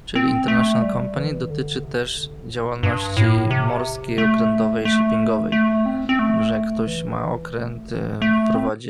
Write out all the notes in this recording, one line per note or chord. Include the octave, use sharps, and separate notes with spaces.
C4
A3
G3
E3
D3
C3
D3
A2
G2
A2
C3
A3
A3
A3
C4
C4
A3
E3
A3
A3
C4